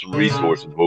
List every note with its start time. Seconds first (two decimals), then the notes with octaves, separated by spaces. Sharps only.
0.13 D3
0.30 C#3